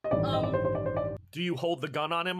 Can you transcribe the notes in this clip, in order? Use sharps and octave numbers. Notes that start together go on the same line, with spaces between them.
D#5
A1 G2 D#3 G3 D5
D#5
D5
C5
C5
D5
C5
D5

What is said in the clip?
Um, Do you hold the gun on him?